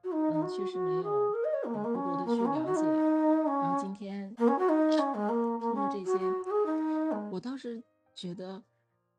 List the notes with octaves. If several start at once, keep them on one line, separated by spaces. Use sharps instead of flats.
F#4
D#4
D#4
F#4
F#4
G#4
A#4
D#5
C#5
A#3
G#3
A#3
C#4
A#3
A#3
C#4
D#4
F#4
D#4
C#4
A#3
C#4
F#4
D#4
C#4
G#3
A#3
A#3
C#4
F#4
F#4
F#4
G#4
D#4
G#3